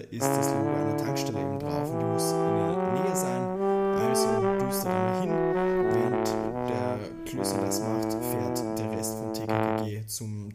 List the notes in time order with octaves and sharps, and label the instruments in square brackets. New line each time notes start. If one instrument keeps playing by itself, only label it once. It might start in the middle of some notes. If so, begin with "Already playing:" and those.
[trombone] C#3 [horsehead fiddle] E4
[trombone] D3
C#3
C#3
D3
[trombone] E3 [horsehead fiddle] G4
[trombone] F#3
[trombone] G3 [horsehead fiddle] G4
[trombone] A3
G3
F#3
[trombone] E3 [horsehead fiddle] F#4
[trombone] F#3
A2
A2
B2
[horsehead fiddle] E4
[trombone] G2
A2
B2
A2
A2